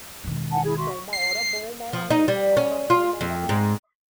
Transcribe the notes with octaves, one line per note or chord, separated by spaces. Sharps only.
E1 D#3
F#5 G#5 A5
E4 G#4 G#6
F#4 E5 C6
C#6
C7
F3
D#4
G3
C#4
F4
F2
G#2